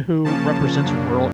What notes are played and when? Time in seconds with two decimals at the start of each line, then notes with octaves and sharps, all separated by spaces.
0.24 C#3 F3 A#3 C#4 A5
0.82 F#2 C#3 F#3 A#3 D4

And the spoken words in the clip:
who represents rural